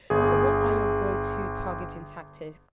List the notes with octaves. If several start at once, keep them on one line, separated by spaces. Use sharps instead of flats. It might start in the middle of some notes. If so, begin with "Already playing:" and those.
G1 G#4